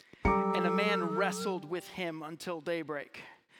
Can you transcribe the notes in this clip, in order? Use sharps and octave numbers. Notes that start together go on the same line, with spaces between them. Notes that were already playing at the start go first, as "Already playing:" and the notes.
F#3 G3 A4 A#5 D6 C#7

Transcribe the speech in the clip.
and a man wrestled with him until daybreak.